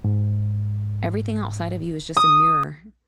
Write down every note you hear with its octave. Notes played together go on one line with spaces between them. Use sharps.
G#2
D#6